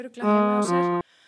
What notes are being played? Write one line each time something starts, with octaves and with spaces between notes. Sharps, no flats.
G#3
F3